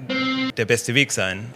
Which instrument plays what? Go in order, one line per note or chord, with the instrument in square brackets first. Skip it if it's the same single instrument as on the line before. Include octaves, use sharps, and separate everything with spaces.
[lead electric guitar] C4 [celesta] C5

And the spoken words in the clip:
der beste Weg sein.